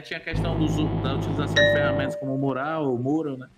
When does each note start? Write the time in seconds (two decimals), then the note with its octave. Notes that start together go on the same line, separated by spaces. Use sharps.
0.33 G#1 E3
1.56 D5 A#6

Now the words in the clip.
Tinha a questão do, da utilização de ferramentas como o Mural, o Mural, né?